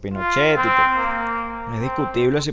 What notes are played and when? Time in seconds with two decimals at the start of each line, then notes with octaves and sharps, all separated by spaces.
0.14 F4
0.56 C4
0.97 A#3
1.80 C4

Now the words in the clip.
Pinochet y por es discutible si